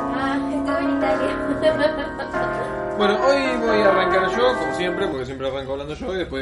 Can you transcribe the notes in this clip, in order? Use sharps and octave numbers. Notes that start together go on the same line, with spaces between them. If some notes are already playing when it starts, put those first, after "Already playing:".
Already playing: C#3 F3 A3 B3
C#4
D#4
B2 G#3
D#4
C3 F3 G#3 F4
F#4
F4
D#4
C3 F3 A3 D#4
F4
F#4
G4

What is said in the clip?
Ah, estuve en Italia. Bueno, hoy voy a arrancar yo, como siempre, porque siempre arranco hablando yo y después